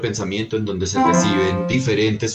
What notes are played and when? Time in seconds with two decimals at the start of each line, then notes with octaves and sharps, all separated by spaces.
0.96 C4
1.04 E4
1.13 F3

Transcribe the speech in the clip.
pensamiento en donde se reciben diferentes